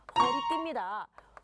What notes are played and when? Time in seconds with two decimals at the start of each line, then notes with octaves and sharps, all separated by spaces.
0.16 A#5
0.20 C#6
0.24 C6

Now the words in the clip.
허리띠입니다.